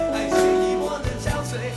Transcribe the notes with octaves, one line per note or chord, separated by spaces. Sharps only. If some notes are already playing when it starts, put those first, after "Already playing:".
Already playing: E4 E5
C#4
E4 F#4
E4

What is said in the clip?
爱介意我的憔悴，